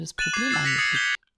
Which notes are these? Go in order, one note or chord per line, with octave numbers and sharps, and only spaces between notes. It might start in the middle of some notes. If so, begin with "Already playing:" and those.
F#6 A6 D#7 E7 F#7
D6 G#6 C7
D6 E6 A6 C7
A#6 B6 C#7 F7
D#6 G#6 C#7 F#7
G6 G#6 G7